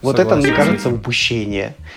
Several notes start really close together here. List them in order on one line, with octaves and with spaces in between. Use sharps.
G4 D#4 A#4 G3 A#3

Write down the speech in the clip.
Вот Согласен это, мне кажется, упущение.